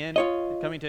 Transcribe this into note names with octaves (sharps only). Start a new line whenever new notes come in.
F4 C#5 D#5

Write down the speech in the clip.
end, coming to